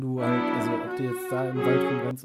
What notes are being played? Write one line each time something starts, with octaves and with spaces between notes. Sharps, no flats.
F#3 B3 D4 E4
F#4
F#3 C#4 G#4